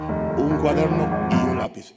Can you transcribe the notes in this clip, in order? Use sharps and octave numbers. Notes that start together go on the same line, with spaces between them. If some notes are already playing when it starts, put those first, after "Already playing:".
Already playing: D#2 D#3
F1
F1
D#2
F3
G#1
G#1
F#2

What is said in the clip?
un cuaderno y un lápiz.